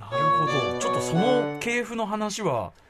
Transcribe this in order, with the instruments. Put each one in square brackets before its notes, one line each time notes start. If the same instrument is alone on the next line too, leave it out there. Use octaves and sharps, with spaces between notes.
[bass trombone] A#2 [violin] C#5
[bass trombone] B2 [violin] D5
[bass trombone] B2 [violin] C#5
[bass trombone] D3 [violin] F#5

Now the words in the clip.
なるほど。ちょっとその系譜の話は